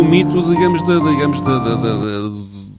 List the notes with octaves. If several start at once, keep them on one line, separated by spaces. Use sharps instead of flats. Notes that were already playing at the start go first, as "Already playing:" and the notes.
Already playing: D2 D3 F3
D2
D3 F3
G2 A#5
F3
G2 C6
F3
C2 D6
C3 E3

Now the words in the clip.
o mito, digamos, da, digamos da, da, da,